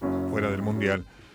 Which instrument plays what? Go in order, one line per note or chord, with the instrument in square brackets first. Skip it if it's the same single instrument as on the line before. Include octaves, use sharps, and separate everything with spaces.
[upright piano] F#1 F#2 F#3 C#4
F#3 C#4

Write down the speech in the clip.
fuera del Mundial,